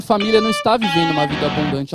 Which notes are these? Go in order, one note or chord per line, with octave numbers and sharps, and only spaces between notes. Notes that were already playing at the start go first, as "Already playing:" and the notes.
D5
C#4 G#5
D#2 F#3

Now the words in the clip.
família não está vivendo uma vida abundante,